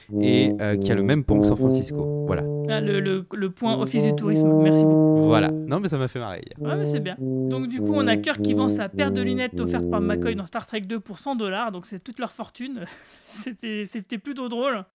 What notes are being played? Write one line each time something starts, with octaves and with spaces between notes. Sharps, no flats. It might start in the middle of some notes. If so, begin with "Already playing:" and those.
G#2
G2
G#2
C3
D3
C3
D3
D#3
D3
C3
G#2
G#2
G2
F2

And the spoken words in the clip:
et euh, qui a le même pont que San Francisco. Voilà. Ah, le, le- le point office du tourisme, merci beaucoup. Voilà. Non mais ça m'a fait marrer. hier. Ouais, mais c'est bien. Donc du coup, on a Kirk qui vend sa paire de lunettes offerte par McCoy dans Star Trek 2 pour 100 dollars, donc c'est toute leur fortune. C'était c'était plutôt drôle.